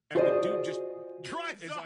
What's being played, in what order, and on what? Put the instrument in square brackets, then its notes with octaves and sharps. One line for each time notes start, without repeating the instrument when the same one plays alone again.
[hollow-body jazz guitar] F4 F#4 G#4 C5 D5 D#5